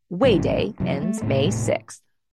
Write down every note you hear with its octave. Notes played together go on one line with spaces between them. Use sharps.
G#1 F#2 A2 C#3
F#2 C3 E3
A3
E1 A2 C3 A3